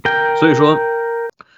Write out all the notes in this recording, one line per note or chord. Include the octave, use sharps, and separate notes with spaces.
A#4 G5